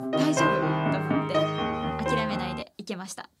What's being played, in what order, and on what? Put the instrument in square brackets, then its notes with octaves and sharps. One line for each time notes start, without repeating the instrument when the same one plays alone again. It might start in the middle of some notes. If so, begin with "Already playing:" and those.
Already playing: [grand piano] C3
D#3 D#5
C2 C5
D#3
G#2
G#2
D#3 D#5
D#2
D#2
D#3 C5
D#2